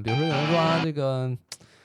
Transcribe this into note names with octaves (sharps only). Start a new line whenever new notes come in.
G5
A#2 E3
F#3
C2